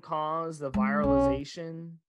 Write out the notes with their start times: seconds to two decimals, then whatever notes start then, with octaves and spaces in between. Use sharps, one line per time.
0.74 G#3
1.04 B1 C#4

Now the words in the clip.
cause the virilization